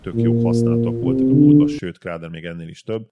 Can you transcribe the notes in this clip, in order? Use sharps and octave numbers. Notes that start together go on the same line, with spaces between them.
A#2
C3
D3